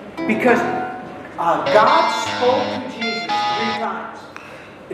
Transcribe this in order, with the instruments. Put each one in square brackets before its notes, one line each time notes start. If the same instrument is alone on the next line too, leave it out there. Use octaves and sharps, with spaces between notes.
[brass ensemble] F2 G#2 C3 [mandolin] E4
[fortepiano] B3 F4 [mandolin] F#5
[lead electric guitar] C#3 F#3 [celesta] C#5
[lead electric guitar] A#4 F5 [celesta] A5
[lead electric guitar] G#2
F5
[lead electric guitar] B3 D#5 [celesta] G#5